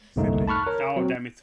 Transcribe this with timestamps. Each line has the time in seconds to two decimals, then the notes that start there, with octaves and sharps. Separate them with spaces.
0.16 G1 C2 F2 A3 A#3 D#4
0.47 A5 B5 C#6 F6 F#6
0.67 A#4 C#5
0.96 F#3 C4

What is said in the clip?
Sydney. Oh damn it!